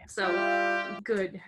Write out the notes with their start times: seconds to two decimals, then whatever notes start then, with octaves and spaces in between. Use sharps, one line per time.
0.23 G3 E4 F4 G4